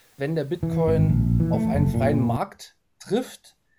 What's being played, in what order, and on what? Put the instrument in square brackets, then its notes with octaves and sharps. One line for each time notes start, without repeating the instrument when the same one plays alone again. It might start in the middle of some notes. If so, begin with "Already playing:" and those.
[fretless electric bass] E3
G#1
A#1
E3
A3
F#1
A#2